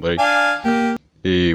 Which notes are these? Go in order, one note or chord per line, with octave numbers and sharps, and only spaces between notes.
D4 F5 G#5
A#3 G4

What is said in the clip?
por ahí. Eh,